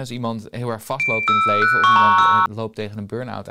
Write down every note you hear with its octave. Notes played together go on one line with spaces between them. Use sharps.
D7
E6
F#6
C#6
A#5
E6